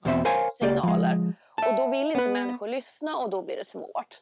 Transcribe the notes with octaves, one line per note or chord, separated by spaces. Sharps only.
E2 B2 C4 E5 B5
A#4 C5 C#5 F5 G#5
C#2 A#3 G4 D5
F3 G#3
E5 A5
B3 B4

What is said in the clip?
Ja. Signaler. Och då vill inte människor lyssna och då blir det svårt.